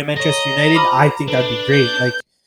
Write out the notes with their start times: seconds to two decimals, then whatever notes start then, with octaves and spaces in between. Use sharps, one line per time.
0.16 A4 C#5 D#5 A#5
0.75 F4 C5 B5 D6 F6
1.28 D4 A4 B4
1.71 G6